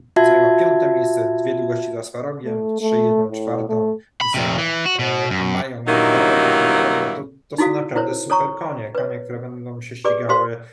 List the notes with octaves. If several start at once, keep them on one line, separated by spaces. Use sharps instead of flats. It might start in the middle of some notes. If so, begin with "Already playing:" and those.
F4 F#4 E5 A5 G#6
A3
A3
A2
A3
B5
F2 C3
E3
F#4
B2
F#2
G2 D#3 F#3 A#3 D#4 E4
D#4 E4 F#4 A4 F5
E4 A#4 C5 C#5
A4 C#5 A#5 C#6
B4 C#5
G4 G#4 B4 D5 D6
G4 A#4 C5 F5 C6